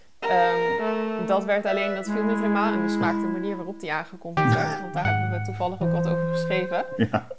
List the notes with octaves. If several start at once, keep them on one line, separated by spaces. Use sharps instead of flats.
A#4
A3
B4 D5 E5
G#3 E4
D#3 G4
G#2 F#5
E3 C5